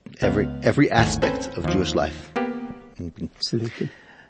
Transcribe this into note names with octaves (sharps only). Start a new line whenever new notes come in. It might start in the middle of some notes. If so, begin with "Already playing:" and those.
C#2 B3 F5
G#1 D#2 A2 F#5 G#5
C4 C#4 A4 B4 G#5
D#2 F3
A#3 B3 G4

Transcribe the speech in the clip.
every, every aspect of Jewish life. Absolutely.